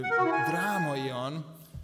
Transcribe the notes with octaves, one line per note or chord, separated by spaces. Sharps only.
F#5
A#4
F#4
E4
G#5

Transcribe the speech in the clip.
drámaian,